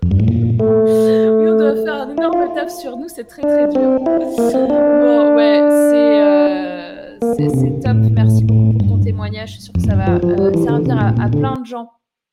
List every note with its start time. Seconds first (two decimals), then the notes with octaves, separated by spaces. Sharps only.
0.03 F2
0.11 G2
0.20 A2
0.28 A#2
0.60 A3
2.18 E4
2.33 F4
3.43 D4
3.75 C4
4.06 E4
4.38 A#3
4.54 C4
4.70 D4
7.22 A#3
7.39 D3
7.54 C3
7.86 A2
8.17 A2
8.49 A2
8.80 G2
9.75 F2
9.84 A2
9.91 G2
10.07 F3
10.23 F3
10.38 G3
10.54 E3
10.69 D3
10.86 C3
11.01 A2
11.17 A#2
11.33 D3